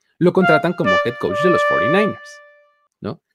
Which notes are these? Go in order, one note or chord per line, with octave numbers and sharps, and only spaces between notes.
F5
D5
D5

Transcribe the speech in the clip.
lo contratan como head coach de los 49ers, ¿no?